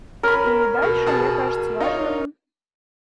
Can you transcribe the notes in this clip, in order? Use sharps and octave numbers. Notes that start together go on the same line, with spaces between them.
C#4 A#4 B5
B2
B2 G#4 A5
D#4 F4 C#5